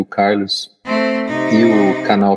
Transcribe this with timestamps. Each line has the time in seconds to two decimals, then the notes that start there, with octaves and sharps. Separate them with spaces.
0.85 A3 C4
1.28 C3 D#4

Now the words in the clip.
o Carlos e o canal